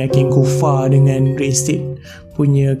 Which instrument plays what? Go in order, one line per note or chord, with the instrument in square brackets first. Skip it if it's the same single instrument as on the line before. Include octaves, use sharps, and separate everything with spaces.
[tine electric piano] C#3 F#4 C5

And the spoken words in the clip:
I can go far dengan real estate punya